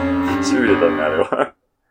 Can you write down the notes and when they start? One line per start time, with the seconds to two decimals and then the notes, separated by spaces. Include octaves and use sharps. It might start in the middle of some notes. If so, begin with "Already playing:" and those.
Already playing: F2 C#4
0.27 G2
0.67 G1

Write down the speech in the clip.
痺れたね、あれは。